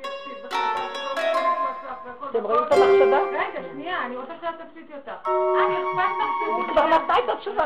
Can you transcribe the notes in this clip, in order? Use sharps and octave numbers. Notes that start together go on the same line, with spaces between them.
C#5
F#4 A4 A#4
C#5
C#5
E4 F#4 D#5
F4 C6
G4 C5 F5
F#4 D#5 A#5 C#6 E6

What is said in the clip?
יפסיד, וחבל, וכל הקופונים שהוא אסף, והכל... אתם רואים את המחשבה? רגע, שנייה, אני רוצה שאת תפשיטי אותה. את אכפת לך שהוא... היא כבר נתנה את התשובה,